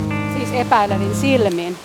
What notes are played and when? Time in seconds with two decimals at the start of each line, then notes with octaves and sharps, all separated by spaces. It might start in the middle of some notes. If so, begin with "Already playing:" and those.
Already playing: G#2 D#3
0.11 D4
0.89 G#2 F3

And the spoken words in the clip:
siis epäilevin silmin.